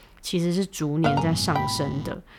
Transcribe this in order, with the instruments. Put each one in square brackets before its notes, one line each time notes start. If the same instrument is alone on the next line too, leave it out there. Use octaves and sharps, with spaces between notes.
[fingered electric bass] G#1 G#2 B2 [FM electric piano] A#3 [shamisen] B3 C#5 F5
[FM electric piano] F#2 [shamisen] G#5 A#5
[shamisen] G5 [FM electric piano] B5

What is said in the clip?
其实是逐年在上升的。